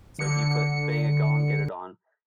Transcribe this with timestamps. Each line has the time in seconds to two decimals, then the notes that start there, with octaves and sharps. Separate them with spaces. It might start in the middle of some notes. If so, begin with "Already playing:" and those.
0.19 D3 C#7